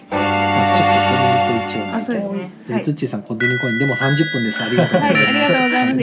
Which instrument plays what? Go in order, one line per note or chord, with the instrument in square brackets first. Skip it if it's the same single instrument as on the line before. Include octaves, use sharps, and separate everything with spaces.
[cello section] G2 F#4 [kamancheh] D4 [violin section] F5
[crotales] F#6 B6
F#6 G#6
F#6 G7
E6 A6 A#6 D7 F7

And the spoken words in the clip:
まあ、あとちょっとコメント一応んあそうですね。はい。さんコンティニューコイン。でも30分です。ありがとうございます、はいありがとうございます。